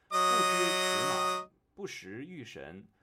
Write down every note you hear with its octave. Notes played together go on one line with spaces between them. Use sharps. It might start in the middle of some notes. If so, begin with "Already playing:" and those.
F#3 D#5 D#6